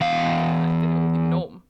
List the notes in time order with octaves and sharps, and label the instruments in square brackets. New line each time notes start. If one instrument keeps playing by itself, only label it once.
[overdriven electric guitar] E2 F5